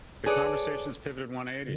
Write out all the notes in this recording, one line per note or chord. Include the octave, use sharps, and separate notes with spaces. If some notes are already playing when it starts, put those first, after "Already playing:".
G#4 A4 B4 C#5 D5